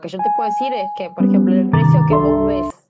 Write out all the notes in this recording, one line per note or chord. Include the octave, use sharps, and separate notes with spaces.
G#5
G3 B3 C#4
G2 C3 D#3 A#5 D6 A6
C2 D4 A4 E5 C6